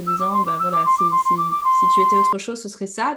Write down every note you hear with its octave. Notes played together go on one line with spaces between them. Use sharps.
E6
D6
C6
D6
E6
D6
C6
D6
C6
C6
D6
D6
C6